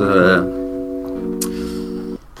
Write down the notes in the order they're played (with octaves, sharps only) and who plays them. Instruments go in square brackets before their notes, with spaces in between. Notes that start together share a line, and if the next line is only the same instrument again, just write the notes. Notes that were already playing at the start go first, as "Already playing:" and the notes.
Already playing: [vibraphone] C#4 F#4 B4 E5
F#3 A#3 D4 F#4 A#4